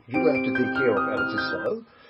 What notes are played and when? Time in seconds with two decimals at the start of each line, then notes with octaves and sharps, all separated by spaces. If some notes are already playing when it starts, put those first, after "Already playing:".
0.14 C4 G4 C5 G5 D7
0.35 D7
0.55 G6
0.76 F6
0.97 D#6
1.17 F6
1.38 G6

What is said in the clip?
You will have to take care of Eretz Israel,